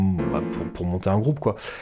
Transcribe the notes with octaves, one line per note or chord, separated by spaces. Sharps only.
E3 F3 A3 A#3 C#4 F4